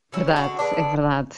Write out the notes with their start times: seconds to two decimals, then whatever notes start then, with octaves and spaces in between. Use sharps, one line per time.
0.12 D3 C#4 E4
0.28 G#3
0.36 D4 F#4
0.44 D3
0.59 G#3 B3 D4
0.73 D3